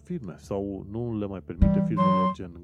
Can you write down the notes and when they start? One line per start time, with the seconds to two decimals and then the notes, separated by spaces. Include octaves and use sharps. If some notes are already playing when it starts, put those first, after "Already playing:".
1.62 E3 G3
1.97 F#3 C6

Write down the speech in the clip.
firme sau nu le mai permite firmelor gen